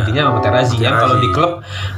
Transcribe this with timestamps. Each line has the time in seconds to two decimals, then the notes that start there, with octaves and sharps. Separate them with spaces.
0.17 C3 D4 F#4
0.66 A#3
0.93 E5 D#6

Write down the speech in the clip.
Gantinya sama Materazzi yang Materazzi. kalau di klub